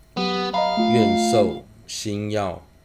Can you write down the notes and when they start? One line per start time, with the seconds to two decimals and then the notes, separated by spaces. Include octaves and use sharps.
0.17 F#3 B3 G4
0.54 D#5 F5 A#5 B5
0.77 A3 F4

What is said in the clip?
愿受心要